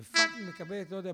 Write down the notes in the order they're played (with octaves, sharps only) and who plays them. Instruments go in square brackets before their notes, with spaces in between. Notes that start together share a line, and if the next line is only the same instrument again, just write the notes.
[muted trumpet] E4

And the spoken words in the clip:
fucking מקבלת, לא יודע,